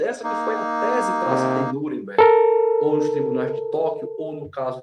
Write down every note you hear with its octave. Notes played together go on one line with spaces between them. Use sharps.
A#3 D#4
C3
A4 A#4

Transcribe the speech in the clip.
essa que foi a tese trazida em Nuremberg, ou nos tribunais de Tóquio, ou no caso